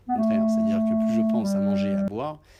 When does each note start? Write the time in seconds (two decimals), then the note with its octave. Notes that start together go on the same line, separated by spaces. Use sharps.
0.08 B3
0.16 A3
1.42 G3